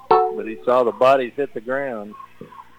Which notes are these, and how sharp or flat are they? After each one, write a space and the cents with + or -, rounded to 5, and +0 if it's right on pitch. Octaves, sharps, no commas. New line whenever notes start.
F#4 +0 A4 +0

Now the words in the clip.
but he saw the bodies hit the ground.